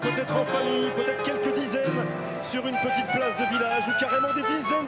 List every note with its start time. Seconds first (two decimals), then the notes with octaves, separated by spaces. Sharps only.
0.02 C#3 F4
0.28 G2 D3
0.46 F3 G#3 C4
0.79 G#2 C#3
0.97 C4
1.18 G#4
1.83 B2 D#3 F3
2.73 G5
2.88 G5
3.08 F#5
3.21 D#5
3.37 G5
3.53 F6
3.70 G#5
3.88 F#6
4.07 E6
4.28 E6
4.42 A4
4.64 C#6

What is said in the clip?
peut-être en famille, peut-être quelques dizaines sur une petite place de village ou carrément des dizaines